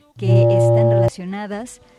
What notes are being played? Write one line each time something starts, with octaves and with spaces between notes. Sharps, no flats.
A#2